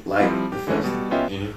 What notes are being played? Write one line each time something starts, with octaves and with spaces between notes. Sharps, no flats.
F3 G3 C4 E4
G4
D3 E3 G#3 A3 C#4
B2 G3
B3 C#4 F4 D#5 E5 G5